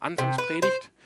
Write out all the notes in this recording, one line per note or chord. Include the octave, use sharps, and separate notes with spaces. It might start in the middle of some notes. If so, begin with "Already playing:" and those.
C3
B4
C5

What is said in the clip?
Anfangspredigt.